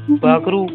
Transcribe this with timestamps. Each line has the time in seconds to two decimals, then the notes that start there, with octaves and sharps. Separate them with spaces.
0.08 D4
0.23 B3